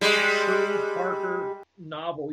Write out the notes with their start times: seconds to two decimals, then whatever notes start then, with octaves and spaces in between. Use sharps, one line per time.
0.01 G3 G#3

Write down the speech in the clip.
true Parker novel.